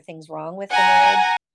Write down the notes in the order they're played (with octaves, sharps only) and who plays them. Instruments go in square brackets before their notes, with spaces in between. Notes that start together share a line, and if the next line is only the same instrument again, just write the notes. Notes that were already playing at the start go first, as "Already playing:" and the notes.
[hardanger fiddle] F#5 [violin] G#5 A#5